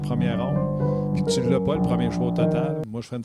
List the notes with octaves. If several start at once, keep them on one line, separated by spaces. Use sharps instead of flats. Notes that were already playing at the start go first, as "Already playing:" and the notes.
Already playing: G1
F#2
D5
G1
C5
G1 B4
C5
B4
F#2
A#4
B4
F#2 A#4
A#1
A#1
D#3